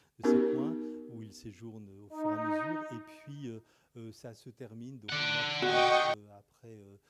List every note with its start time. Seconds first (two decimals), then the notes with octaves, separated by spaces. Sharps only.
0.24 B3 C#4 D#4 F#4 G4 A#4
2.10 D#4
5.09 D5 F#5
5.62 F#4 D#5 G5 C#6